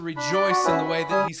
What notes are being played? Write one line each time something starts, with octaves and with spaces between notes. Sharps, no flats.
D4 B5
D5
F#4
C#4 E4 B4
B5
G3 G#5 D#6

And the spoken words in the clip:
rejoice in the way that he's